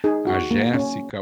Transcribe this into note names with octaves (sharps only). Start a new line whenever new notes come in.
D#4 G#4
F#4
A#3
C#4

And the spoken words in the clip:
a Jéssica.